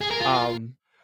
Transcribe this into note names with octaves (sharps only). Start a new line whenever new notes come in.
G#4
A#4
F4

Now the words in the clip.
Um,